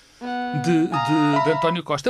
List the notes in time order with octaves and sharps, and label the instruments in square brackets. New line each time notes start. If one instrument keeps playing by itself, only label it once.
[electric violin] B3 F#5
[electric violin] F5 A#5 [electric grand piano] G#5 D#6
[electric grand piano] E5 B5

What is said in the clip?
de, de, de, António Costa.